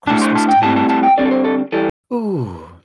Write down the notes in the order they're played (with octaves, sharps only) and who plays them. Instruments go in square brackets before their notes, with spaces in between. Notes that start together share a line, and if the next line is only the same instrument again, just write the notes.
[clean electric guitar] A2 A3 D4 A5
C6
A5
G5
A2 G3 C4 A5
A5
A5
G5
D3 G3 C4 D5
A4
C5
A4
E3 G3 A4